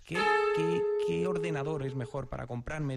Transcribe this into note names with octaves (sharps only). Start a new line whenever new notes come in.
G#4 A4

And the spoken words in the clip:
qué ¿qué, ordenador es mejor para comprarme